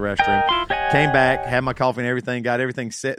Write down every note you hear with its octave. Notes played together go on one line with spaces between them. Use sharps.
A#4 D#5 G5
E4 F4 C6
G4 C#5 D#5 F#5 G#5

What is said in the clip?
restroom. Came back, had my coffee and everything, got everything set.